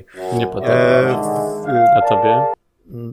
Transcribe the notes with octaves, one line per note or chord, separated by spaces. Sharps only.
F#2
E4 G4 C#5 D5 E5
G2 D3 D#3 G#3
F5
G#4 A#4 D5 A5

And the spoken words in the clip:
Okay. Nie podobał e, się. A tobie?